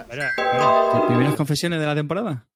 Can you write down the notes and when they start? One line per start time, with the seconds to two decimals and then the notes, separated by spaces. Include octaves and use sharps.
0.20 G6 G#6 B6 C7
0.38 A#3 G4 B4 D#5 G5 C#7
0.59 E5 B5 C6 D6 D#6
0.76 A#4
0.94 D4 D#4 F#4 A#4
1.12 G4 D#5